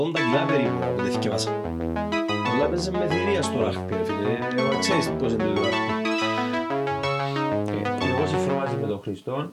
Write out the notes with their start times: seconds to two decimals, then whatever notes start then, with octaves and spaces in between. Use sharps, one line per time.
0.16 E4 A5 C#6
0.32 C#3
0.49 C#4
0.65 B2
0.82 B2
0.99 B3
1.14 A2
1.32 A2
1.47 G#3
1.64 E2
1.80 E2
1.96 G#3
2.12 E4 B5 D#6
2.28 G#2 B5 D#6
2.45 B3 A5 C#6
2.62 D#2
2.78 D#2
2.94 G#3
3.10 F#2 G#5 B5
3.27 F#2
3.43 A3
3.60 F#2
3.76 F#2
3.92 A3
4.09 D#4
4.24 B2
4.42 B3
4.58 A3 C#6
4.72 F#2 B5
4.85 A5 C#6
4.90 E3
5.06 D#2
5.24 D#2
5.40 F#3
5.56 A2 C#6
5.64 B5
5.72 A2 A5 C#6
5.89 A3
6.05 E4 D#6
6.11 E6
6.18 A2 B5 D#6
6.38 B3
6.53 E4
6.70 C#3
6.87 C#4
7.03 C#3 C#6 E6
7.19 C#3
7.36 D#4
7.52 G#2
7.68 G#2
7.85 B3
8.01 F#2 A5 C#6
8.17 F#2
8.33 F#3
8.49 C#3
8.66 C#3